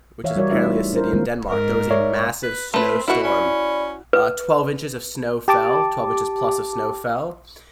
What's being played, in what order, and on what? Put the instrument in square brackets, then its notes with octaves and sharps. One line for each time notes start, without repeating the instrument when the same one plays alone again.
[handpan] E3 C#5 E5 F5
G3 F#4 A#4 C#5 D5
G3 A3 D#4 F4 B4 E5
E4
D4 E4 A#4 C5
D#3 G#3 A#3 C4 F4 A#4
[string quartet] G#2 [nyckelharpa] A#4
[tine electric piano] C#5 D5 E5
[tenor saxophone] B4
[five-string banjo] A3 B4 [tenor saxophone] C4
[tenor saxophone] B2 [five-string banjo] E4 F#4
[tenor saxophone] C#4 [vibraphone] D5 B5
[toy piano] B4
[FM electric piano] G4 A5 D6